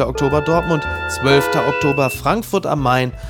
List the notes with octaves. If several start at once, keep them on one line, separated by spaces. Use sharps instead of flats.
D2 A4 A5 A#5 F6
E4 G#4 B4 F5
E7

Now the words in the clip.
Oktober Dortmund, 12. Oktober Frankfurt am Main